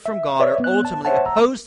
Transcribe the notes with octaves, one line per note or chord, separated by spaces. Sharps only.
E5
B4 C#5 D5 E5
B3 F#6
A5
C5 C#5 E5 F#5 A5
A#5 E6